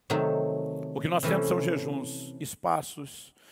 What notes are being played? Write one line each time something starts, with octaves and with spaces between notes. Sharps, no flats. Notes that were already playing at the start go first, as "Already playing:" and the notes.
C3 D#3 F#3 A3
C3 E3 A3 C#4